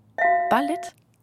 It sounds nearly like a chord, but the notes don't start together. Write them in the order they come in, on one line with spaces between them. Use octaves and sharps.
E5 F5 F#4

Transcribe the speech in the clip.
Bare lidt.